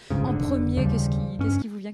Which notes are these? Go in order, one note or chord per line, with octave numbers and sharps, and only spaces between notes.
G1 C#2 G#2 C#3
F1 D3
D#2 C#3 F3 G3
G2 C#4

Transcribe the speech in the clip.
En premier, qu'est-ce qui, qu'est-ce qui vous vient?